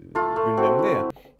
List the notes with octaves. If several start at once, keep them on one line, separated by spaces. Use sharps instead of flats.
A3 F4
A3
C4 F#4
E4